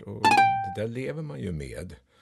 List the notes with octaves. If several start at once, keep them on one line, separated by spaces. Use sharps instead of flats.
A5
G#5
G5